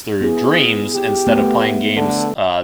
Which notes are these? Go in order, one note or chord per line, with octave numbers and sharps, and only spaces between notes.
B3 E4 G#4
G4
A3 B3
D3 A4